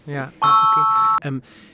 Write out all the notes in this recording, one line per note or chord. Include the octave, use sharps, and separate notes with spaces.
A5 C#6 E6
A5 C#6 E6